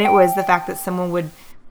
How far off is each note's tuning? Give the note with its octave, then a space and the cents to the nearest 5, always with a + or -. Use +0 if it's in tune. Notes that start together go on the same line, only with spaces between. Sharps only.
G5 -5